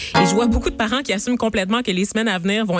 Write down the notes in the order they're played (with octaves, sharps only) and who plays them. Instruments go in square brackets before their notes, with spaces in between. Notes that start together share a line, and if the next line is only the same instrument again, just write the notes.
[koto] A#3 C#4 F5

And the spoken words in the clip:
Et je vois beaucoup de parents qui assument complètement que les semaines à venir vont